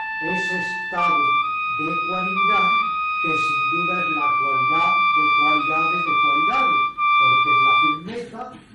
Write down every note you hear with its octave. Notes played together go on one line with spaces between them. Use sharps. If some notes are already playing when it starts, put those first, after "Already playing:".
Already playing: A5
D6
D#6
D#6
D6
D#6
D6
D6
D#6
D6
D6
D6
D6